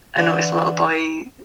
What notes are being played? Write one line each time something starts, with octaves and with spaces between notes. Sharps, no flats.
D3 E3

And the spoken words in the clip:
I noticed a little boy,